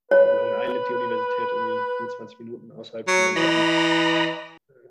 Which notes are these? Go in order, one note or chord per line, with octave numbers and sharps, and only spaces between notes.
B4 C#5
F#3
E3 D#5 A#5 B5